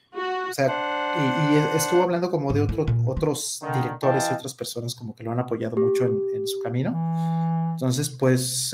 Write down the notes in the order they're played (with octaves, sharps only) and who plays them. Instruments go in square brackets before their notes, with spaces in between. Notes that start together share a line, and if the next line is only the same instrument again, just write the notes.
[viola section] F#4
[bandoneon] D4 C5 F#5
[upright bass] G#2
E4
A#2
D#3
[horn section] D3 D#3
E3 D#5 F5 G5 A5
[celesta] G4
[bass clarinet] E3